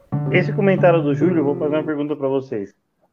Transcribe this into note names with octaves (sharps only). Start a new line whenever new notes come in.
D3
C3
D3
D3
C3 F3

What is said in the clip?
Esse comentário do Júlio, eu vou fazer uma pergunta pra vocês.